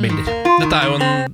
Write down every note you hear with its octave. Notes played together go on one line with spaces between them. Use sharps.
D#3
A#3
F4
D#3
D#3
C4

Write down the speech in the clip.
bilder. Dette er jo en